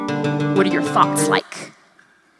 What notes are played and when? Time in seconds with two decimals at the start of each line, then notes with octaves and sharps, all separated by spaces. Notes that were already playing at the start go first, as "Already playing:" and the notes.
Already playing: G3 A#3 D4
0.08 D3
0.24 D3
0.40 D3
0.56 D3
0.71 C4
0.86 D3
1.03 G3
1.18 D#3